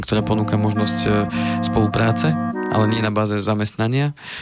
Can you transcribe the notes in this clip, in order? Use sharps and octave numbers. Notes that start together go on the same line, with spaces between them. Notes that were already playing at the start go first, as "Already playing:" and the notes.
G#2 F3 A#3
G#2 F3 A#3
G#2 F3 A#3
G#2 F3 A#3
G3 B3 D#4 F#4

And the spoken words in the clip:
ktorá ponúka možnosť uh, spolupráce, ale nie na báze zamestnania